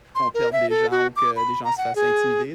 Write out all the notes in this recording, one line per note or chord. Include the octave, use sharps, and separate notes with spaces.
C6
A#4
E5
A4
F#4
D6
B5
A#5
F#5
G#4